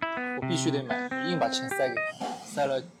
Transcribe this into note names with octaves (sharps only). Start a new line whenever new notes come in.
E4
B3
C3
B3
C4
G4
D#5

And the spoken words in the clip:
我必须得买，硬把钱塞给他，塞了